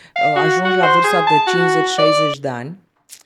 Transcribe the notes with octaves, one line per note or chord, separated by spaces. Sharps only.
F5
F#4
F#4
C5
G#4
A5
F#4
D5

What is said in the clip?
uh, ajungi la vârsta de 50-60 de ani,